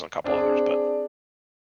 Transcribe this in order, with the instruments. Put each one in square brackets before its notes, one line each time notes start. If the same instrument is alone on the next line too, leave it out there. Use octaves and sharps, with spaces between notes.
[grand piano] C4 D4 G#4